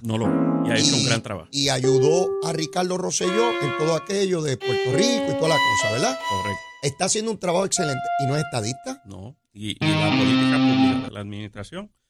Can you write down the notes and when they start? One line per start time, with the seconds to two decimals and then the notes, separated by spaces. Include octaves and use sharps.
0.23 E3 G#3 A#3 C4 C#4
1.84 G4
3.22 F4 C#5
4.61 G4
4.92 C#4
5.46 B5
5.81 E5
6.22 B5
7.76 F5
9.82 D#3
10.11 C3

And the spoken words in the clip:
No lo es. Y ha hecho un gran trabajo. Y ayudó a Ricardo Rosselló en todo aquello de Puerto Rico y toda la cosa, ¿verdad? Correcto. Está haciendo un trabajo excelente y no es estadista. No. Y, y la política pública de la administración